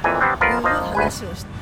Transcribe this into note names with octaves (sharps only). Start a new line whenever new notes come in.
F2 A#2 E3 G#5
G3 B3 C4 D4
F2 B3 F4 A#4 B4
F3 A#3 C5 D#5
D2 B4 G#5